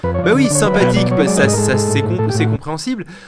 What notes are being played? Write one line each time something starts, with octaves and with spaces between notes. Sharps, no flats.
F2 B4
C#5
F3
D5
D3
D5
D3 C#5
F#3 B4
B2 B4
F#3 D5
F#3 C#5
G#3 D5
D#5
G#2
D#5
A#4
G#3 A4
G#2 A4
A2
A2
A2 A4
G4
A2 F#4